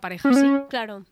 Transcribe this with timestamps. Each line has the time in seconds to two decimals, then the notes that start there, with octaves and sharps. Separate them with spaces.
0.25 C#4
0.30 B3
0.36 C#4